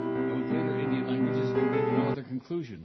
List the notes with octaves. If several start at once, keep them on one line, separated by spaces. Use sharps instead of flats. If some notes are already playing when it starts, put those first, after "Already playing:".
Already playing: C2 B2 G3 E4
C2
B2 G3
C2
B2 G3
C2 G#4
A4
B2 G3 G#4